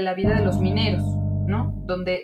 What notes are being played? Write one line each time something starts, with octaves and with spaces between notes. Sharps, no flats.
G1 G2 G#3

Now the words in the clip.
la vida de los mineros, ¿no? Donde,